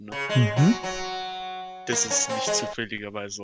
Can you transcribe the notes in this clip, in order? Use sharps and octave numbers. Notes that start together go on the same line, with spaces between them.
C#3
G#3
F#3
F#3
A#3
C#4
C4
G#3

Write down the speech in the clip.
ne? Mhm. Das ist nicht zufälligerweise